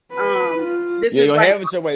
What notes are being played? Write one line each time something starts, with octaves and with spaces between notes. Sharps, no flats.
B4
F4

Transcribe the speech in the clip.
Um, this Yeah, is you gonna like have it your way.